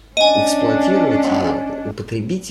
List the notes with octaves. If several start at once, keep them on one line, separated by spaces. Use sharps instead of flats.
C#4 D4 D#5 G#5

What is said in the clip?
эксплуатировать ее, употребить